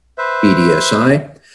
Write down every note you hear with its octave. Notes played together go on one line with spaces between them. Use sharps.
B4 C5 E5